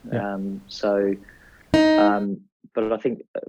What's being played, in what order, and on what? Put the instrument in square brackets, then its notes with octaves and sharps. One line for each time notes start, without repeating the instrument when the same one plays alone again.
[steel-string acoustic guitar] D#4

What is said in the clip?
Yeah. Um, so, um, but I think